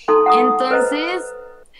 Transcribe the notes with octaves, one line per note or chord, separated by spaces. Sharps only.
D#4 A4 A5 A#5 C6
F#5 A#5 D#6
B4 C5 D#5 A#5